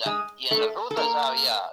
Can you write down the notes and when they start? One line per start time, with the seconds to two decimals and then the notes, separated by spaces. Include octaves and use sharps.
0.06 G#3 G#4
0.51 A3 A4
0.91 A4
0.97 A#3 A#4